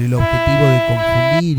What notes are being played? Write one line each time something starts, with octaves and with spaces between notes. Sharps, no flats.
E4
E4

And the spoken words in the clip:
el objetivo de confundir